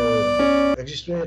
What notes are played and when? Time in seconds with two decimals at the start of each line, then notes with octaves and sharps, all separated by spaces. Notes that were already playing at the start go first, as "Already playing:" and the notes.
Already playing: B3 D5
0.39 C#4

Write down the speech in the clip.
e, existuje